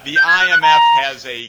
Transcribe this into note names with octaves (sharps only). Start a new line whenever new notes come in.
G6
G#6
F#6
F#6
A#5